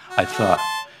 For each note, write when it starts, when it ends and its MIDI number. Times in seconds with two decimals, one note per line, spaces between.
0.10 0.30 66
0.33 0.54 66
0.33 0.54 69
0.57 0.80 81
0.57 0.80 84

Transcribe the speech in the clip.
I thought.